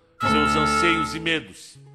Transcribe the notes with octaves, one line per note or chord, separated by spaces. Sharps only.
D2 A4 E6 F6